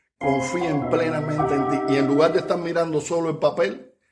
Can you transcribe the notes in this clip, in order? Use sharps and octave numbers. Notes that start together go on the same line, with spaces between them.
C4 F5 G#5 B5 C6
C#5 F#5
B2 D#4 E5
G4 F#5 D6